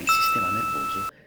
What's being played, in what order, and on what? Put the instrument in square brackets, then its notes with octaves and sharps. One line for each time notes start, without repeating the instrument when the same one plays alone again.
[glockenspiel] E6 E7